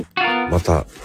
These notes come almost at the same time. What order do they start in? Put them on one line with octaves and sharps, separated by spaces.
F#4 F4 A#4 B3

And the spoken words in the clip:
また